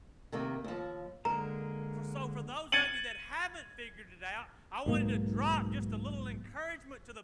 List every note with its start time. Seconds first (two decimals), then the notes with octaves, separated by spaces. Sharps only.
0.32 C3 D#3 A#3
0.64 D#2 F3
1.25 D3 G#3 A#3 A#4 A#5
2.72 G#6 A6 C#7 D#7 F#7
4.86 B1 G#2 A#3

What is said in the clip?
For, so, for those of you that haven't figured it out, I wanted to drop just a little encouragement to the